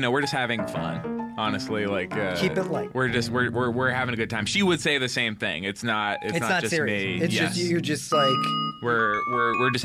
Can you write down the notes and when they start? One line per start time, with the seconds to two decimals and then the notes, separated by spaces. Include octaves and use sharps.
0.23 G#5
0.59 A#1
0.76 E2
1.04 A#3
1.19 A5
1.45 C3
1.68 F#2
1.91 F#3
2.11 D2
2.40 D#2
2.60 F#3
2.75 G#4
3.09 G1 A#2
6.01 G5 G#5
7.04 A#2 F#3
8.12 D#3 A3 C#4 D#6
8.99 D6
9.14 C#7
9.33 C#6
9.54 D#7